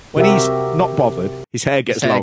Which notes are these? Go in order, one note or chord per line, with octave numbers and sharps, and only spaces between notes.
C3 F#4 G4 A#4 C5 E5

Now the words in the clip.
When he's not bothered, his hair gets hair long.